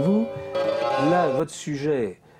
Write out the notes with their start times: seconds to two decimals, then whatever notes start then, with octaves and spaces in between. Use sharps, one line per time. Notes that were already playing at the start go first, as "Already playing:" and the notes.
Already playing: G2 C#5
0.55 A2 C#5
0.64 G#2
0.68 A2 D5
0.81 A#2 C#5
0.90 C3